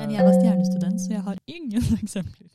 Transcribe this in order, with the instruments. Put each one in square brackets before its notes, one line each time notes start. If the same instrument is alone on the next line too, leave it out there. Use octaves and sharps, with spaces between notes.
[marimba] F#3 C5